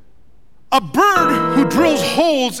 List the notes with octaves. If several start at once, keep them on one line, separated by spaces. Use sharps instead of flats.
E3 G#3 A#3 D#4 E6
G4 B4 C#5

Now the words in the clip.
A bird who drills holes